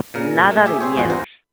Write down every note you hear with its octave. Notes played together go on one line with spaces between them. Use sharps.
A#2 C#3 A#4
A3
G4 G#4 E5
G#4 C5 C#5
G#1 E2 F3 F4 F#5 G#5
C5 A#5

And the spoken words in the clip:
nada de miedos.